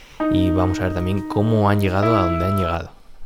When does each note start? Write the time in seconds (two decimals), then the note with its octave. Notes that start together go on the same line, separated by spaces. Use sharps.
0.20 D#4
2.03 E4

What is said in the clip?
y vamos a ver también cómo han llegado a donde han llegado.